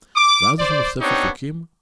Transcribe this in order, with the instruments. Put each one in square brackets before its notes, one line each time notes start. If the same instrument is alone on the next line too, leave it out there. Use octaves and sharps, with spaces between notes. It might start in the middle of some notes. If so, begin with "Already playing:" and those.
[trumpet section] D6
C5 D5
B3 C4 D4 D#4 G4 C#5